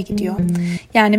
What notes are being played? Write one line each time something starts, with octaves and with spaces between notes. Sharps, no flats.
G#3
F3